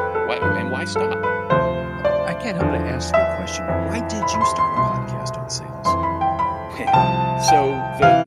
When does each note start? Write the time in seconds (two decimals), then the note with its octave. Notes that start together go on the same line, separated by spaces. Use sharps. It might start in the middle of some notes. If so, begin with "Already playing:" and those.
Already playing: F2 F3 A4 B4 G5
0.15 A4
0.42 G2 F3 B4
0.96 A4
1.23 B4
1.50 D2 C3 F3 C5
2.05 D5
2.60 E2 D3 F3
3.14 E5
3.68 F2 E3
4.22 B5
4.34 B5
4.41 C6
4.58 C6
4.76 C2 B2 C6
5.85 F2 E3 C6
6.03 B5
6.21 G5
6.39 B5
6.87 G5
6.94 C2 C3 F3 A5
7.48 G5
8.02 C3 E3 F5